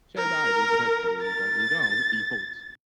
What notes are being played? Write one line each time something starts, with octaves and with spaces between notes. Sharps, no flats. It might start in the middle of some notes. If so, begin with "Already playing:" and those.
A#4
A6